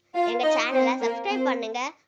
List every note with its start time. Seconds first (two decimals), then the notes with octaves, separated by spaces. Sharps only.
0.15 F4 F5
0.43 D#4 D#5
0.71 C4 C5
1.00 A#3 A#4
1.30 C4 C5